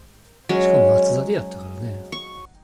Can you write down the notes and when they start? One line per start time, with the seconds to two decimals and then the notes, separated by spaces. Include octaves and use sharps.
0.49 F#3 G#3 C#4
2.12 C#6